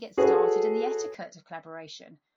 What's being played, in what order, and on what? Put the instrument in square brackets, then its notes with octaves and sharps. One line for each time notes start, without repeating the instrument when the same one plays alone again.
[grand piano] F#4 G#4 A4 B4 C#5